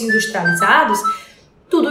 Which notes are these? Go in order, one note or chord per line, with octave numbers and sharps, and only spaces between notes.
A6
G6
E6
B5
B5
E6